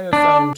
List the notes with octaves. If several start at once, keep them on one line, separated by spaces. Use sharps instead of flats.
D4